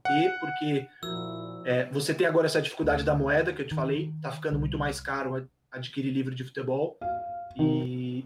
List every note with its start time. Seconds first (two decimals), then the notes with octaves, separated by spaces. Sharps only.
0.05 F#5
1.03 A#2 F3 E4 F#4 A#4 E6
2.84 D2
3.71 D#3
4.52 C2
7.01 F5
7.59 D#3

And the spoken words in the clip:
ter, porque é, você tem agora essa dificuldade da moeda que eu te falei, tá ficando muito mais caro adquirir livro de futebol, e,